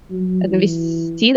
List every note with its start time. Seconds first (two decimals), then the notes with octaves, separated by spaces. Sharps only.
0.10 F#3
0.42 E3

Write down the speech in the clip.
en viss tid.